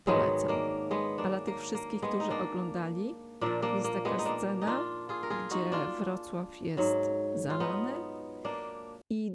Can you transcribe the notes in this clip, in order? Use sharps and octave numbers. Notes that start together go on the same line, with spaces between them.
G#2 D#3 F#3 G#3 B3
A#3 D4
G#3 B3
A#3 D4
A#3
A#3
G#3 B3
D#4
A#3 D4
A#2 F3 A#3 D4
A#3 D4
A#3
G#3 B3
D#4
A#3 D4
D#4
D4 F4
F4 G#4
A#4
F4 G#4
D#4 F#4
D4 F4
G#2 F#3
F4
B3 D#4
A#3 D4